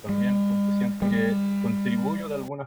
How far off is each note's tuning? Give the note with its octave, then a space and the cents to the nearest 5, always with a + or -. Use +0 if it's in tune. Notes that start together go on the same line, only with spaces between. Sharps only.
G3 +45
G3 +30